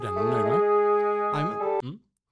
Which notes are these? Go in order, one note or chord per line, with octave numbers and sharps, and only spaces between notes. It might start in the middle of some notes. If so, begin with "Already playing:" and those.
Already playing: G#4
A3
G#3
G3 A4